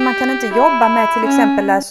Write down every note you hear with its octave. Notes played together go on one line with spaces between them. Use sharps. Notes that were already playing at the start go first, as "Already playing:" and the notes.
Already playing: G4
E4
C#4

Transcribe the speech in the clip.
man kan inte jobba med till exempel läs